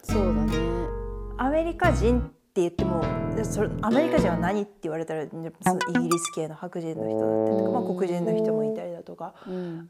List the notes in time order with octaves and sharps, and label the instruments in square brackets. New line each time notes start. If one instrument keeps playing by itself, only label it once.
[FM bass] F#1 [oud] A3 D#4 B4
[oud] A#2 G#3 A#4
[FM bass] B1 [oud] D#3 E3 C#4
[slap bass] C#2 [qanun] E4
[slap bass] E1 A2 D3
[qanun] B2 B3 A#5
[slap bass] A#1 F3 A3 [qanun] D#4 A#4
[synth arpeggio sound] F#3
B4
B3
D6
D6
[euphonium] A2
A3